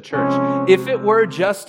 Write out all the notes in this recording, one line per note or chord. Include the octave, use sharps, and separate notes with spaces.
C3 F3 G#3 C#4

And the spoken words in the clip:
church. If it were just